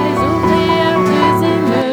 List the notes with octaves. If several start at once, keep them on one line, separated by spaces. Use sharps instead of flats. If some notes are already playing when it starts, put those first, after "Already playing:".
Already playing: A2 F#3 B5
A2 C#6
F#3 B5
A2 B5
F#3 C#6
A2 B5
F#3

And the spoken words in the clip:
les ouvrières d'usine.